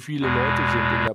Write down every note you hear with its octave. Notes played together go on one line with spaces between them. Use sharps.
E2 B2 G#3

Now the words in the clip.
viele Leute sind in der